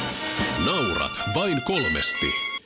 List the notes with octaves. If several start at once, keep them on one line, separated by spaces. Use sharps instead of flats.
D#4
D6 F6
F5
F6 B6
C#6 C7